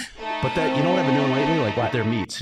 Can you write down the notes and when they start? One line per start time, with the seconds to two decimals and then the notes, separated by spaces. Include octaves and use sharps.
0.19 A3 D#4 A4
0.57 C4